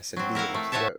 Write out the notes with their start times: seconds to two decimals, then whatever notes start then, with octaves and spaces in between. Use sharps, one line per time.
0.16 F#3 C4
0.35 E4 A#4 F5 F#5
0.54 A3
0.72 A2 A3 F#4 C#5 E5 A5